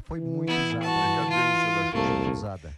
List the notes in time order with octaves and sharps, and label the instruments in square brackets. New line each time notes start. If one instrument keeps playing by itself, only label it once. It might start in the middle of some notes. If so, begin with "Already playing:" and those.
[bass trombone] E3
[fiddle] B3 E4
F#4 A5
F4
[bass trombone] C2 [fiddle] A3 A#3